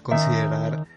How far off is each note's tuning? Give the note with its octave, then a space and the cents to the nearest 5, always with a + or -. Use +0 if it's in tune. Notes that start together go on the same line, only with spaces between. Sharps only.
D#3 -10 C#4 +0 E5 +10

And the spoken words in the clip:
considerar